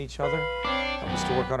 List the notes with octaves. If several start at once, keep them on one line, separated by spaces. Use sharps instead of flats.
B4 F5 B5 C6
C4 D4 C#5 D6
F#2 B3 G4 B4 A#5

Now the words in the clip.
each other. Help us to work on